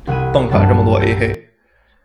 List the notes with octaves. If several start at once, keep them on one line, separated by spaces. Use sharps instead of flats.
C2 F#5 G#6 D#7
G2 F#3 G3 F#5 A5
A#5 E6 G6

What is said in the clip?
蹦出来这么多 A 黑，